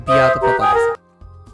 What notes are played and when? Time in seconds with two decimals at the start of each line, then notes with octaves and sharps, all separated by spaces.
0.07 C5 E5 D#6
0.42 G4 B4 A#5
0.60 G5 G#5 D#6
0.74 A#4